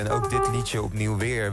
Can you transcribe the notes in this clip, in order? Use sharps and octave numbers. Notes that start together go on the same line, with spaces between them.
G#4
G4
G4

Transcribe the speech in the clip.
En ook dit liedje opnieuw weer.